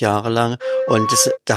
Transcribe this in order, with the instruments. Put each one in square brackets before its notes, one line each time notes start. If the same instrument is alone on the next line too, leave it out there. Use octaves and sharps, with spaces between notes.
[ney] C5
C#6
C5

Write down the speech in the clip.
Jahre lang. Und das, da